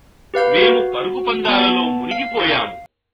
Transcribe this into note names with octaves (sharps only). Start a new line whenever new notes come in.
G4 B4 F5 G6
F#4
B3 A5
F5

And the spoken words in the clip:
మేము పరుగు పందాలలో మునిగిపోయాము.